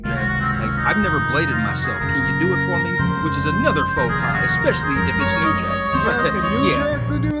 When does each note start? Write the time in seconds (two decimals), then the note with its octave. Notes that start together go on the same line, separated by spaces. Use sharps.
0.04 C#2 C3 D#3 G#3 F4
0.16 F#4
0.28 F#4
0.41 C4
0.53 C#4
0.77 D#4
1.02 F1 F2 D#3
1.51 F4
1.67 F#4
1.84 G#4
2.00 F#1 F#2 C#3 F#3 A#4
2.99 F2 C#3 F3 G#3 C5
3.97 F1 D#2 C#3 A#4
4.09 G#4
4.21 F4
4.33 F#4
4.59 A#4
4.71 C5
4.83 G#4
4.95 F#2 F3 G#3 C4 A#4
5.20 C#5
5.44 D#5
5.69 C#5
5.88 C#5
5.93 D#2 D#3 G#3 C4 C5
6.18 D#5
6.42 C#5
6.92 A#1 A#2 F3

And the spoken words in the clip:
Jack like I've never bladed myself. Can you do it for me? Which is another faux pas, especially if it's New Jack. He's like, asking New yeah. Jack to do